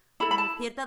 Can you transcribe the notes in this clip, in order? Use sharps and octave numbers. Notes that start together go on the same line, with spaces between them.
E4 A4 B5
B5
A5